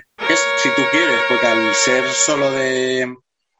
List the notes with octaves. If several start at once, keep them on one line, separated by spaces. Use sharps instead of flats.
A#4 C#5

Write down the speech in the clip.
es si tú quieres, porque al ser solo de,